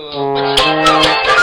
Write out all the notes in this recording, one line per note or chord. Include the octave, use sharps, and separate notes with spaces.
C#3
D#3